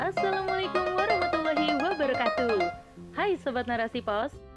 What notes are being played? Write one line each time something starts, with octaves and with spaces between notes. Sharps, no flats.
G#3 C#4 F5
G#5
F5
G#3 C#4
D#5
D#5
D#5
F3 C#4 F5
F5
D#5
F5
G#3 D#4 F5
F5
G#5
G#5
D#3 C#4
F5
D#5
F5
G#3 D#4 G#5
F5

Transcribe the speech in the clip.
Assalamualaikum warahmatullahi wabarakatuh. Hai sobat Narasi Pos,